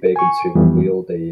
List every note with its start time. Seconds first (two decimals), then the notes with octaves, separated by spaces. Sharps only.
0.16 G#5 C#6
0.55 F2 E3 G3 B3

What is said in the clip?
big and too unwieldy.